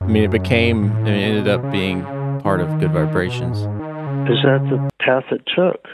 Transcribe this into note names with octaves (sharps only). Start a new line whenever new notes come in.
F#2
A2
B2
C#3
D#3
B2
G#2
D#3
C#3